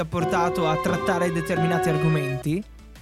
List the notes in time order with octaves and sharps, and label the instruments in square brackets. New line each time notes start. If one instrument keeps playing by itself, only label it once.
[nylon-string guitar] F#4 [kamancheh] C5
[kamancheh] C5
[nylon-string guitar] G4 [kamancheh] C5
[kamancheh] C#5
[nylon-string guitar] F#4
[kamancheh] D#5